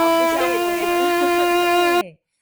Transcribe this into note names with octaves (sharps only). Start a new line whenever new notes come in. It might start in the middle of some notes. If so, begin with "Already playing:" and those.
Already playing: E4
F4
F4